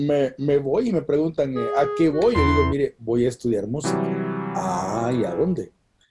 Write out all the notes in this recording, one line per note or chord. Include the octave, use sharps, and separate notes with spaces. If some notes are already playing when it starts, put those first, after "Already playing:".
G#4
F#4
E2 E3 C6
C3 E3 F#3 G3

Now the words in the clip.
me, voy y me preguntan, eh, ¿a qué voy? Yo digo, mire, voy a estudiar música. Ah, ¿y a dónde?